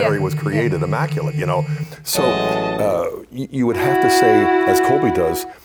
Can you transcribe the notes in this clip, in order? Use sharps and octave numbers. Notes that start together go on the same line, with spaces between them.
D3 D#3
A1 A2 F#3 G#3 D#5 A5
E4 F#4